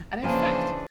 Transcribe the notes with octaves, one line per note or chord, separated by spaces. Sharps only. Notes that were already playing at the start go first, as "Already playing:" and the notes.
C#3 E3 F3 A#3 D4 C5 G#5 A5